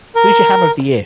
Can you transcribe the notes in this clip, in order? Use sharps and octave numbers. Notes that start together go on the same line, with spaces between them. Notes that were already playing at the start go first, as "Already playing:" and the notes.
A#4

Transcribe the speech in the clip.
who's your hammer of the year?